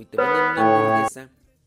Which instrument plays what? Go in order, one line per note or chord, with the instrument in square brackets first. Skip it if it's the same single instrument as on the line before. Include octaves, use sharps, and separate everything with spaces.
[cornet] B3 [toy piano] B4
[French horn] A2 [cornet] C#5 [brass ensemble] G5